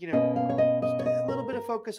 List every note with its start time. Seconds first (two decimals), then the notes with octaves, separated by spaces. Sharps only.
0.13 B2 A#3 C#4 D#5
0.36 F5
0.49 C#5
0.58 D#5
0.82 D#5
0.99 C#5
1.06 D#5
1.28 A#4
1.52 A#4